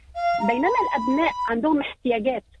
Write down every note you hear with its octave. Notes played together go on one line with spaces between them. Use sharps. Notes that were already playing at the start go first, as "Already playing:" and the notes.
F5
A#5
B5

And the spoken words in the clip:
بينما الأبناء عندهم احتياجات